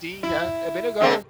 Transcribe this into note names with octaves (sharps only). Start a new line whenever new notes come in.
E4
D3 G#3 C4